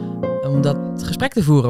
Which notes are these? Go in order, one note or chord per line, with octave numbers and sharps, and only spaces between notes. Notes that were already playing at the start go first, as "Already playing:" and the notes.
Already playing: A#2 F3 G#3 C4
C5
F3 A#3 C#4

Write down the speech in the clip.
om dat gesprek te voeren.